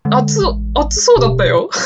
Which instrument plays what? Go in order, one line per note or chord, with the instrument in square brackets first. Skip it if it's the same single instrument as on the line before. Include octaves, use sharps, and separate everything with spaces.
[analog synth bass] D3 [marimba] G#3
[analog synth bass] A1
[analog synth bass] D1 [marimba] B2 G4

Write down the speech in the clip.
熱、熱そうだったよ。